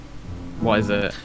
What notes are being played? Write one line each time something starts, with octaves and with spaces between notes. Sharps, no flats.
F2
D#2 G#2 E3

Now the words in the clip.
what is it?